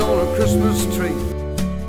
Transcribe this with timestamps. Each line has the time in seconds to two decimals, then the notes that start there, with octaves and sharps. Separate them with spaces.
0.07 F2 C5
0.40 G#3
0.51 F4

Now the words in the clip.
on a Christmas tree.